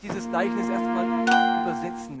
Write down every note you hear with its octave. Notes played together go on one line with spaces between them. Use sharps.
A#3 F4
F#5 G5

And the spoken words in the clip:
dieses Gleichnis erstmal übersetzen